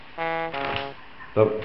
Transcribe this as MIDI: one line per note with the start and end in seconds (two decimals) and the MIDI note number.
0.18 0.46 52
0.53 0.89 49